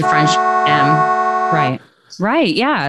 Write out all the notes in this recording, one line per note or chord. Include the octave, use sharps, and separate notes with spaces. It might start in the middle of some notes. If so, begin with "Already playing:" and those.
A3 F#4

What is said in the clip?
a friendship with him. right, right, yeah.